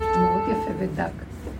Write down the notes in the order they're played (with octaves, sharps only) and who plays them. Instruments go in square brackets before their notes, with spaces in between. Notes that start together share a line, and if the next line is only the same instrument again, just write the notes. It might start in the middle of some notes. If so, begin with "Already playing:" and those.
Already playing: [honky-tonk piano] A4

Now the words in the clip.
מאוד יפה ודק.